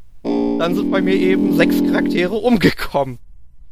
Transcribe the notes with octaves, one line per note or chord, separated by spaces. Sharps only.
A#1
E1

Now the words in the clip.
dann sind bei mir eben sechs Charaktere umgekommen.